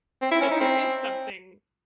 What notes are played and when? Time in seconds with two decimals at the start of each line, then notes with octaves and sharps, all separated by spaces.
0.22 C4
0.31 E4
0.41 C#4
0.51 D#4
0.61 C4